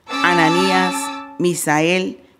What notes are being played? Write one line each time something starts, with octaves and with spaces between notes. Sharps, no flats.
C#4 A5 D6 E6